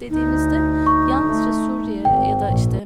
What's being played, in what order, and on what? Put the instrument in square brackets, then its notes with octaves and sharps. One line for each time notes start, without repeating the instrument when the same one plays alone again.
[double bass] D2 [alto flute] D#4
[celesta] C#6
[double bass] A3
[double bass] G#1 G#2 [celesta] G5
[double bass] A#1